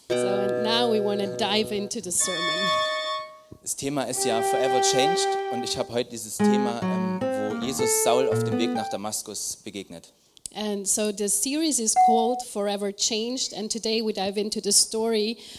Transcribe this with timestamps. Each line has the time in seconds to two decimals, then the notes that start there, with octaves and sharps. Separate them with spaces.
0.10 B2 F#5 G5
2.22 D#5 C#6 A6
4.17 G4 G5
6.39 G#3
6.82 F#3
7.21 C4
7.50 A#3
7.62 D#2
7.79 A4
8.31 A#2
8.52 B3
8.75 G5
11.96 F#5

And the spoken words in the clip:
So, and now we want to dive into the sermon. Das Thema ist ja Forever Changed und ich habe heute dieses Thema, ähm, wo Jesus Saul auf dem Weg nach Damaskus begegnet. And so the series is called Forever Changed, and today we dive into the story